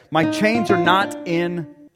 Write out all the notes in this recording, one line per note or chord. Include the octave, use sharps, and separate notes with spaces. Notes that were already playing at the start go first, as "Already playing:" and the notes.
D#4
F4
F4
D#4
D4